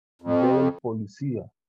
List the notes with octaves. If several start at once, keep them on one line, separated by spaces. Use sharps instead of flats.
F2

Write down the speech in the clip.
del policía.